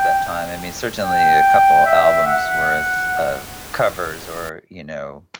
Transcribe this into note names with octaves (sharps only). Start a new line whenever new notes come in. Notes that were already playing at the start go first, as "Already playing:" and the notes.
Already playing: G5
G5
E5
F#5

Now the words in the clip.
that time. I mean, certainly a couple albums worth of covers, or you know,